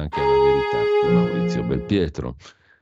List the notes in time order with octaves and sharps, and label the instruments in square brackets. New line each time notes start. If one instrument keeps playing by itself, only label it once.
[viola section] G#4 [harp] A#5 D#6
[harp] F3 A#3